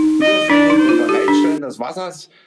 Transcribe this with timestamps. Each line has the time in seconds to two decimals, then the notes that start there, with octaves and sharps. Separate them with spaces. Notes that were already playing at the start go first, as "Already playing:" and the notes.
Already playing: D#4
0.22 D#5
0.50 D4 D5
0.70 D#4
0.79 C5
0.89 F4
1.08 G4 A4
1.28 D4